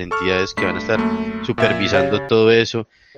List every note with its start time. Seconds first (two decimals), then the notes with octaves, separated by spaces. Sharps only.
0.11 A4 C#6 F6
0.57 G2 A3 B6
0.95 F#2 A3 A#3
1.58 A#2 E5 G#6
1.94 C#3 G4 C#5 F5 A6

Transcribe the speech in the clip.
entidades que van a estar supervisando todo eso.